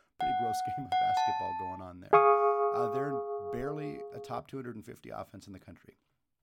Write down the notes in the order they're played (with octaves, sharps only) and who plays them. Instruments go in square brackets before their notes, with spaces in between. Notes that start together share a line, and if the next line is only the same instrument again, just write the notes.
[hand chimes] F#5
F#5
A5
[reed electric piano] G#4 F5 C#6 D#6